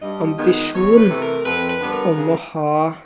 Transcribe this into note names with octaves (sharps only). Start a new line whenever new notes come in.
G2 D#5
D#3 G#3 B3
E2 C#5
B4
C3 E3 A3
A#4
F2 B4
B4
D3 G3 B3
A#4
C#3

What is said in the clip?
ambisjon om å ha